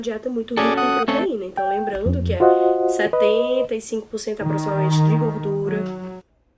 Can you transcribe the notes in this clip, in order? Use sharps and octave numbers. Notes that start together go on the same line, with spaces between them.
C#4 F#4 G#4 A4 D5
F#5 D#6
A3 C4 C#4 A4
G5
F2
F4 F#4 C5 D#5 F#5
B4 D#5
D#3
F#3